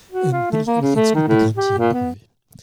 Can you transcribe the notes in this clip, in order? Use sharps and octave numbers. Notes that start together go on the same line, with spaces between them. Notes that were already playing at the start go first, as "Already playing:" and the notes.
F#4
F4
A3
A#3
C#3
A3
D#3
A2
G4
A#2
B3